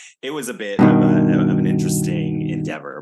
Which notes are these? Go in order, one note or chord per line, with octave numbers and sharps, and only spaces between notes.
G2 B2 D#3